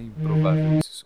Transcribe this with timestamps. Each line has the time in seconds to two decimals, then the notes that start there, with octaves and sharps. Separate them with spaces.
0.14 D#3